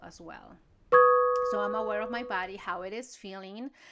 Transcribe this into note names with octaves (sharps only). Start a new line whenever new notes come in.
B4 C#6 D#6 G#6